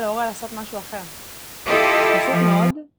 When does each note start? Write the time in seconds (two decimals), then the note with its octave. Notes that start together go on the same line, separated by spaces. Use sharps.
1.66 E4 F4 G4 A4 D#5
2.30 F3